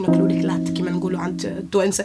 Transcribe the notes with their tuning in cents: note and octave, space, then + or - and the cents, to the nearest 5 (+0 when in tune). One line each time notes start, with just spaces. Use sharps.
F3 -30 C4 +20 D#4 +25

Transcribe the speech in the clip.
ناكلوا لك كيما نقولوا عند التوانسه